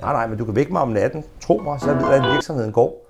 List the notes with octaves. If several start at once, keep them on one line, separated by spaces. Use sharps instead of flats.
C#6
E2 E3 E4
F5 C6
F4 G4 B4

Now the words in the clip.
Nej, nej, men du kan vække mig om natten. Tro mig, så jeg ved, hvordan virksomheden går.